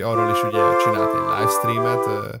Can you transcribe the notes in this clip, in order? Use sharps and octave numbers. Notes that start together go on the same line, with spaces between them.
F4 C5 D6
F4 A4 C5 D6
E4 A4 C5 D6
D4 G4 B4
E4 G4 B4